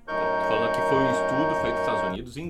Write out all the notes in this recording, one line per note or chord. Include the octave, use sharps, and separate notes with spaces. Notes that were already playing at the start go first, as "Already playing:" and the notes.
F#2 A2 D#4 A#4 C#6 G6